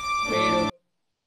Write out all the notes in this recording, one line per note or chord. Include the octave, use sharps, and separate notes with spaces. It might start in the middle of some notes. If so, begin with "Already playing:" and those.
Already playing: D6
A2 A3 D4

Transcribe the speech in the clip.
pero